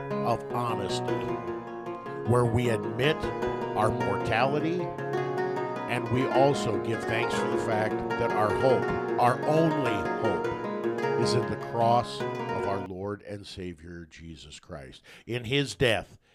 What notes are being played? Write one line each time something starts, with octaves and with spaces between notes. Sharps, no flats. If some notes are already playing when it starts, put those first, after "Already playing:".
Already playing: C#3 B4
G#3
C#3
B2
F#3
B2
A#2 B4
F3
A#2
C#4
F3
C#3
B3
D#3
G#2
A#2
G#3 G#4
A#2 B4
B2 B4
A#3
B2
C#4 A#4
F3
G#2
C#3
F3
C#3
B2 F#4 G#4
F#3 F#4
B2 D#4
C#4 B4
F3
B4
A#2
F4
A#2 F4 F#4
G#3
A#2
C#4 G#4
F#4
F3 G#4
A#4
G#2 B4 C#5
A#2
F#3
A#2
C#4 A#4
F#3 G#4
B2 A#4
A#4
A#2 G#4
F#4
F#3 F4
A#2
C#3 C#4
G#3 D#4
C#4
C#3 D#4
A#2 F4
F#3 G#4
A#2 A#4
A#2 B4
G#3
A#2
C#3 G#4 A#4
G#3
C#3
C#3
G#3
C#3
B2 B4
A#3 B4
A#4
B2 B4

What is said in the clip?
of honesty where we admit our mortality and we also give thanks for the fact that our hope, our only hope, is in the cross of our Lord and Savior Jesus Christ, in his death